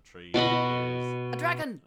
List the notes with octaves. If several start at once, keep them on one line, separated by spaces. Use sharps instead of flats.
B2 F#4 D#5 B5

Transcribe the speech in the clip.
tree is A dragon!